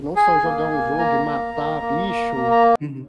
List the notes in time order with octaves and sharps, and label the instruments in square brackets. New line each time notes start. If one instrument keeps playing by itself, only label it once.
[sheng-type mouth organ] G#4 G#5
A#3
A#3
A#3 A#5
A#3
A#3
A#3
A#3
A#3
A#5